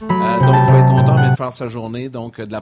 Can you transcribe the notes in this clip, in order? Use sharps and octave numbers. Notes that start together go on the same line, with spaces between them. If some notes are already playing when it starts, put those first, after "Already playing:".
Already playing: A3
F#3 B5
C3 G5
A5
C3
A2 G5
F#5